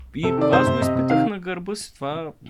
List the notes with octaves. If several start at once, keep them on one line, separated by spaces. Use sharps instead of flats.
C3 A4
D#3 D5
C3 C5
C3
C3 D#5
C3
D#3 F5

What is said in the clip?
И аз го изпитах на гърба си това,